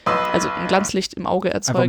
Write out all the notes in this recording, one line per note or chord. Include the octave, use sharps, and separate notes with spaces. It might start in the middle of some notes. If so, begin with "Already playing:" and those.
B1 B4 D#5 C6 E6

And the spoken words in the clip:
also ein Glanzlicht im Auge Einfach erzeugt.